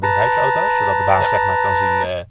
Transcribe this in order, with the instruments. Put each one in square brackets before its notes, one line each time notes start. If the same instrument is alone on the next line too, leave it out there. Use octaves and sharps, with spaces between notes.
[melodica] B4 A5 A#5